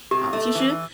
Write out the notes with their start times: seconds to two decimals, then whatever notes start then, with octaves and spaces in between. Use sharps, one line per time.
0.11 C3 G4
0.33 A3
0.55 E3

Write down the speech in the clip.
啊。其实